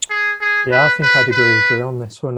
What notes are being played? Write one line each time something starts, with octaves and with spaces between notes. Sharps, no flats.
G#4
G#4
B4
B4
B4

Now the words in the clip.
Yeah, I think I'd agree with Drew on this one.